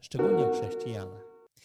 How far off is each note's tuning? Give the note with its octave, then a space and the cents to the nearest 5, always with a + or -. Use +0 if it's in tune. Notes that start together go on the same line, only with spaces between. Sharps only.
F#4 -10 A#4 -35